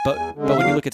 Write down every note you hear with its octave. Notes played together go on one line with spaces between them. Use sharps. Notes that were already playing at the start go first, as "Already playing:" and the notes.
Already playing: G#5
E2
D3 G#3
E5
E2 F5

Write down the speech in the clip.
but but mm-hmm. when you look at